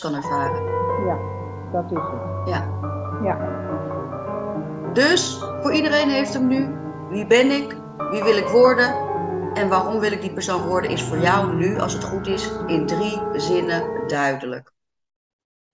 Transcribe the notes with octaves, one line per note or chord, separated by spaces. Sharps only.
A#5
G1 B4 B5
A#4 A#5
G1
B4 B5
G1
C5 C6
D3
D3
F#2
G1 C#5 C#6
G1
D3
D3 D5 D6
D5 D6
D3
D#5 D#6
F#2
D5 D6
D#3 C#5 C#6
C#5 C#6
C3
D5 D6
G#3
D#5 D#6
D#3
C3
C3
C3 D5 D6
G#3 D#5 D#6
G#3 D#5 D#6
C3
D#3
D#3
D3
A3
D3
D3 D5 D6
C#5 C#6
D3
C5 C6
F3
C#5 C#6
D3 G#4 G#5
G4 G5
F3
F#4 F#5
D3 A5
G#4 G#5
A3
F3
D3
C#2 G4 G5
B2
F4 F5
F#3
F#3
C#2
C#2
A3 G#4 G#5
F#3 G#4 G#5
A3 G#4 G#5
A3 G#4 G#5
A4 A5
A3
A#4 A#5
A3
A#4 A#5